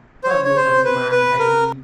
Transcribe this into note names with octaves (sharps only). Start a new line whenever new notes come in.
C5
C#5
C#5
C5
B4
B4
A#4